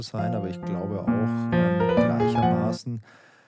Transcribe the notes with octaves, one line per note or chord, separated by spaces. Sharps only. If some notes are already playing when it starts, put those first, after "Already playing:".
F3 F5
F3
A#2
F3
A#4
B4
A#2 D5
G#4
G#5
F3 F#5